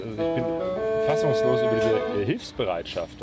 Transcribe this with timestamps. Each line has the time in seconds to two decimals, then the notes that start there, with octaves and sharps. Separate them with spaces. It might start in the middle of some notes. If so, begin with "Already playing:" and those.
0.18 E3
0.43 E3
0.59 F#3
0.76 A3
1.92 B3
1.99 A3
2.07 B3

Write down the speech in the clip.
Also ich bin fassungslos über diese äh, Hilfsbereitschaft.